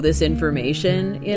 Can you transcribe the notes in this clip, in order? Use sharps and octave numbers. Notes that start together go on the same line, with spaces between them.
C#2
A#3
D#3
C#3